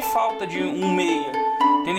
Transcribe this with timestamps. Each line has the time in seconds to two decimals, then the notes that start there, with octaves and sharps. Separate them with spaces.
0.02 A4 A5
0.29 A4
0.54 D4
0.82 D4 A5
1.08 A4
1.34 A4
1.60 D4 B5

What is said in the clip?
falta de um meia tendo